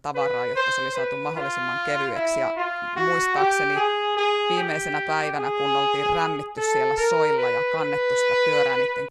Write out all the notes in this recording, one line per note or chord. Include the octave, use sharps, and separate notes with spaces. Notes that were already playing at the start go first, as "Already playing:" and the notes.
B4
C5
B4
F4
E4
F4
F#4
G4
G#4
G#4
G4
G#4
A4
A#4
B4
B4